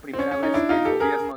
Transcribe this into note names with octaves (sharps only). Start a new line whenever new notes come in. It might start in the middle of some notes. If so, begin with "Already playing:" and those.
C4
C#4
C#4
C#4 D#4
D4 E4
D#4 F4
G4 A4
G#4 A#4